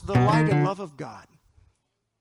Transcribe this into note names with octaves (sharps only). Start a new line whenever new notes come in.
B2
D3
D#3
D3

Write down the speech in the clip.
The light and love of God